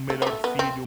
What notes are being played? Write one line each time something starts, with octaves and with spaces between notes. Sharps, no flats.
A3
B3
A3
B3
C4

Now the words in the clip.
melhor filho, um